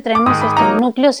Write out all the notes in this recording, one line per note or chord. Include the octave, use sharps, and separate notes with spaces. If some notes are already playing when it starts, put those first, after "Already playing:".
D6
G#2 D#3 G#3 D#6
B5
F#3 A#3 D#4 A#5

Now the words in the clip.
traemos estos núcleos